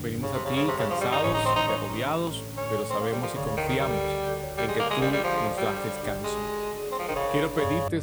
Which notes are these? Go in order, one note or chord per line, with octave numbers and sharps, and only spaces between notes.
C#3
C3
C#3
C#3
C3
C#3
F3
G3
D#4
C#4
D#4
C4
D#4
C#4
C#4
C4
A#3
G3
F3
C#3
C#3
D#3
D#3
G3
G3
G#3
A#3
G#3
G3
G3
F3
G3
G#3
C4
F3
D#3
C#3
C#3